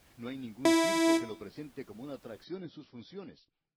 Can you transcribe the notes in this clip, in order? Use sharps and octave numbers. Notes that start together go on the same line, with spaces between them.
E4